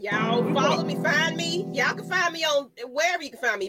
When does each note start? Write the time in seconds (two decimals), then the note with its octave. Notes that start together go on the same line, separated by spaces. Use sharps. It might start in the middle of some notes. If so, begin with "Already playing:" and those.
0.11 C3 E3 F3 G3 A3 B3